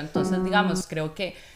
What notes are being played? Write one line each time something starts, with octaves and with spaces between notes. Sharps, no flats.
F#3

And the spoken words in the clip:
Entonces, digamos, creo que